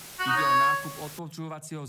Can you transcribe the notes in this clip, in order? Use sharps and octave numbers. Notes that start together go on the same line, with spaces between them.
F#4
D#4
C#5